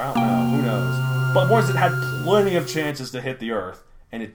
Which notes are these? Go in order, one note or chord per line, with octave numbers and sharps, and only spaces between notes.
C3 A#3 F#4 G5 F6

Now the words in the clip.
I don't know. Who knows? But the point is, it had plenty of chances to hit the Earth, and it